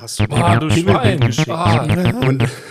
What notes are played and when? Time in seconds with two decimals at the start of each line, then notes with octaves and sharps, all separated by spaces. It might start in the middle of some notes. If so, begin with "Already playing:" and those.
0.20 G#2
0.36 A#2
0.47 G#2
0.54 A#2
0.70 G#2
0.88 G#2
1.04 G#2
1.22 A#2
1.38 D#3
1.65 G#2
1.72 A#2
1.89 G#2
2.05 A#2
2.22 C3
2.40 A#2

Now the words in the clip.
Hast du den Ah, du Schwein. geschickt? Ah, Und,